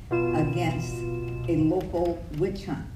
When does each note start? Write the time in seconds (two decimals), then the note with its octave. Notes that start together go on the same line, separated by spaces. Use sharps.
0.10 B2 F4 E7